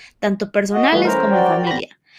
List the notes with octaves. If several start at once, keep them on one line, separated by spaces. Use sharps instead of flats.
F#4 D#5
E3 G3 A3 B4
C#4 A#4 C5 A#5
F#4 D5 G5
A#2 B5 A#6